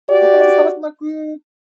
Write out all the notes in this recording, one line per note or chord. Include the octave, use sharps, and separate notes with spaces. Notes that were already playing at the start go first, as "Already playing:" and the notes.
F#4 G4 D5